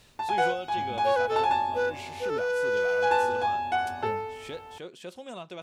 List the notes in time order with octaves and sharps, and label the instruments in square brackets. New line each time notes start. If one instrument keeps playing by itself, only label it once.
[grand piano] A5
G#5
[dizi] B4 [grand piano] F#5
[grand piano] G#5
G#5
[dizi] C#5
B4
A4
[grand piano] A5
G#5
A5
[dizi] B4
B4
A4
B4
[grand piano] G#5
A5
G#5
F#5
A4